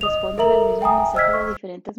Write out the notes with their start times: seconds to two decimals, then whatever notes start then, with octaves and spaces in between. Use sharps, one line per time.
0.01 D#5 D#6 F7
0.38 A4 A#4 E5 A#5 F#7
0.81 E5 G5 G#5 A#5 D#6
1.15 C5 D#5 E6 F6 G#6 B6
1.33 C#6